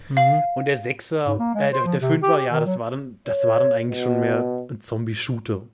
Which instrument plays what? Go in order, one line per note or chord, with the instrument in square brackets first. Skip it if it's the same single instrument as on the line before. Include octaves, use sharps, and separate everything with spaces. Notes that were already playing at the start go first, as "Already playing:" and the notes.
[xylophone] F5
[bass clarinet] G#2
A#3
G#3
C5
F3
C3
G4
G4
D#3
F#3
[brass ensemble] C#5
B2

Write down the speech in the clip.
Mhm. Und der Sechser, äh, der, der Fünfer, ja, das war dann, das war dann eigentlich schon mehr ein Zombie-Shooter.